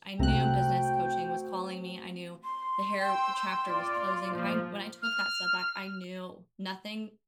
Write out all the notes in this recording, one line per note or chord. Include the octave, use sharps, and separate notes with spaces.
C2 C3 A3 C4 F#4 G5 A#5 F#6
C6
G5 E6
F4 D5
A#2 F3
F6